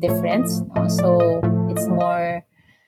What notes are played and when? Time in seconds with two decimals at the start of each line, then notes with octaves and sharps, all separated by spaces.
0.07 A2 F3 A3 C#5
0.31 D#5
0.76 A2 F3 A3 D#5
0.99 D5
1.20 D#5
1.43 A2 F3 A3
1.76 D#5
2.00 D#5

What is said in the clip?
difference. No? So it's more